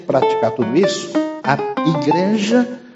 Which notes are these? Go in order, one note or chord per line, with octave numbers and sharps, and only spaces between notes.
A4
F#3
D5
D#4
A3
G#4
C4
D4
A5
C#5